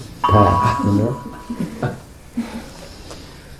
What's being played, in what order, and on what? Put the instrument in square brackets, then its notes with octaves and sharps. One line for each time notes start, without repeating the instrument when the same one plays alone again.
[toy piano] B5 C#6 D#6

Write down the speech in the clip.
path, you know.